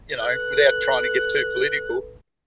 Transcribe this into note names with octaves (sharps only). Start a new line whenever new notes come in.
A4 B4 F#6